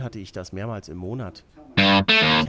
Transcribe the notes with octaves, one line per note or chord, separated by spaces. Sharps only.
G2
A3
D#2